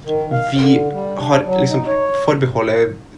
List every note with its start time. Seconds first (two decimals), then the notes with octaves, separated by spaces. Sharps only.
0.05 D#3
0.32 F5
0.59 D3
0.93 G3
1.20 D4
1.45 F#3
1.69 D#4
1.88 C#5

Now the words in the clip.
vi har liksom forbeholdet